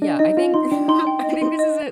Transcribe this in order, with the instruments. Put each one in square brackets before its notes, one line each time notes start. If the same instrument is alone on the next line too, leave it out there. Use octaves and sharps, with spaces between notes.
[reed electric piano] D4 [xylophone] D#5
[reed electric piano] D#4 [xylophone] D#5
[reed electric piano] F4 [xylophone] D#5
[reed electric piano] D#4 [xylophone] C6
[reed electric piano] D4 [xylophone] G5
[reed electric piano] D#4 [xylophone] C6
[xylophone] G5
D#5
[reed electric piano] D#4 [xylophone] C6
[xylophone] D#5